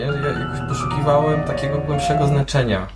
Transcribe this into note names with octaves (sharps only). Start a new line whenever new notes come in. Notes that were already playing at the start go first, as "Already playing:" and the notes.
E2 F6
E6
B2
F#6
E2
E6
B2 D#6
D6
E2 A#5
F5
E2
D#5
E2 D5
D5
E2 C#5
C#5
E2 D5
E2 F5
F5
F3 E5